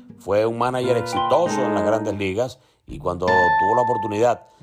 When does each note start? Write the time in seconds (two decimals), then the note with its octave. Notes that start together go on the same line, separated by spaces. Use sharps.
0.82 A#2 F4 B4
1.13 G5 C6
1.46 G#3 D#4 A4
3.28 A5